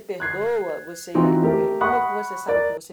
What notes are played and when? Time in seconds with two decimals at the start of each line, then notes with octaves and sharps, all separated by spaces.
0.20 F#6 G#6 C7
1.14 E3 C4 D#4 F4 F#4
1.42 A3 G4 A#4
1.81 F#5 B5 C#6 D#6 F#6
2.48 A#4 D5